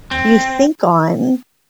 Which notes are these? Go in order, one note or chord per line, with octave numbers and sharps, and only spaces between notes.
C4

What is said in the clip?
Yep. You think on